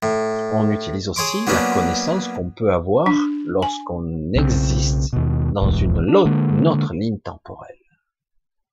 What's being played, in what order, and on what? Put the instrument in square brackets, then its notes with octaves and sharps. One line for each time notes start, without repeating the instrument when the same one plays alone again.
[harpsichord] A2
G#4 C#5 C6 D6
F#3 A#3 B3 C#4 D4
[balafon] D4
G#5
[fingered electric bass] B1 C#3 G3 C4
D#2 B2
D1 B1 E2 G#2
D4
D3 G#3 A#3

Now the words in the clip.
on utilise aussi la connaissance qu'on peut avoir lorsqu'on existe dans une, autre ligne temporelle.